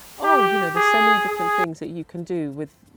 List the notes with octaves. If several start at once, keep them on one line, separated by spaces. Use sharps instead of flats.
G4
G#4
G#4